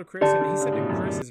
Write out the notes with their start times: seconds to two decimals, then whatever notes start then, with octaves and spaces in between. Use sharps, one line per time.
0.21 D3 G4 D5 A5
0.41 D3
0.60 C#3
0.72 A2
0.79 B2
0.89 F#2